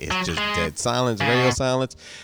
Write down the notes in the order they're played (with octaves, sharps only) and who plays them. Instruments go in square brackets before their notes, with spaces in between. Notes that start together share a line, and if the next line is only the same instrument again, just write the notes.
[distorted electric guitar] F#3
G#3
C#3
B2